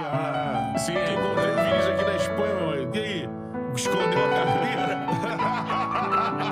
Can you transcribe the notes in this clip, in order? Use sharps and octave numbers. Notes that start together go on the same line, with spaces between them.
C#3 E5
F#5
D2
G5
C#4 E5
D5
G3
B4
E3 D5
E5
F#2 C#5
D5
E4 D5
C#5
A3
C#5
E3
A2
A2
B3
G3 B4
A4
C#3 B4
F#5
C#3 G5
C#4 F#5
E3 A5
A2 B5
A2 C#6
D6
G3
E6
D3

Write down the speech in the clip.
Ah, Tá. Sim, eu encontrei É. o Vinícius aqui na Espanha. E aí? Escondeu a carteira?